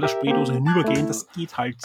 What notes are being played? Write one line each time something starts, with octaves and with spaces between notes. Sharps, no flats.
G4 A#4 E5
A#3 C4 G4
A5 D6 F#6 G#6
A3 E4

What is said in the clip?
der Spraydose hinübergehen, das geht halt.